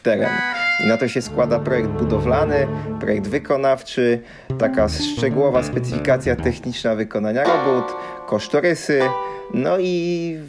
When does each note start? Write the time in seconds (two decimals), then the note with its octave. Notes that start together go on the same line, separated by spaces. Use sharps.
0.22 B3 F#5 G#5 B5
0.53 F5
1.23 D2 G#2 A3
4.50 C3
4.63 C4
4.79 D#2
4.99 D4
5.17 A#2
5.31 D3
5.55 D2
5.73 B2
5.92 D2
6.09 C3
6.25 E2
6.38 D#2
7.45 F3 D4 F#4 A#4 F5
9.00 G4 B4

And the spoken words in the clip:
teren. I na to się składa projekt budowlany, projekt wykonawczy, taka szczegółowa specyfikacja techniczna wykonania robót, kosztorysy, no i